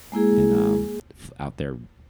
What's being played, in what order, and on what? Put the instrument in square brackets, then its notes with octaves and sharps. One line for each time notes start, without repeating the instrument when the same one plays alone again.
[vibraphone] G#3 A#3 E4 G#4